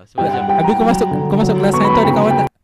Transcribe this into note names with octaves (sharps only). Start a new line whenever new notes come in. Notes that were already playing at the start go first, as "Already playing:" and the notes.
G3 G5
F#5
G3 G5
A#5
F#3
D3
F#3
B3 C#6
B5
A#5
C#3 G5
G5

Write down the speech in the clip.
Sebab Ya, macam Habis kau masuk kau masuk kelas sains tu ada kawan tak?